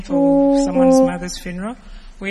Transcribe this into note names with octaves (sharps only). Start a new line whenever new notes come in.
C#4
C4